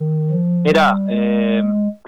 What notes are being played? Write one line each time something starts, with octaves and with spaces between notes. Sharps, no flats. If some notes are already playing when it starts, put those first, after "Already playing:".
Already playing: D#3
F3
G3
G#3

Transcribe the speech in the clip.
Mira, eh,